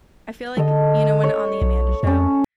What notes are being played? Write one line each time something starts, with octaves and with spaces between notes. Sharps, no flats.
D3 A4 D#5
C#5
B1
F2 C#4 A5